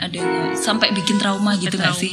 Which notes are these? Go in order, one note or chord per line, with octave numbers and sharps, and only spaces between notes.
A#3 C#4 E4 F#4 A4 A#4
B4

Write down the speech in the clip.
Ada yang sampai bikin trauma gitu nggak sih?